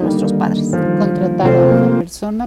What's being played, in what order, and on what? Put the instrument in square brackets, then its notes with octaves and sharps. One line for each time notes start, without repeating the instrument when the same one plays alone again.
[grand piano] D3 [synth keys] D#3 G3 A#3 D#4
[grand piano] F3
[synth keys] C3 F3 C4 F4 C5 [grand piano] A3
[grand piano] A3
A#3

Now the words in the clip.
nuestros padres? Contratar a una persona